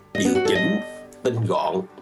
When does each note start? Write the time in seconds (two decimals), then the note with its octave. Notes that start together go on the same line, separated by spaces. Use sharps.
0.15 D#5
0.25 B3
0.35 F#4
0.45 A4
0.55 D#5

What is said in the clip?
điều chỉnh, tinh gọn,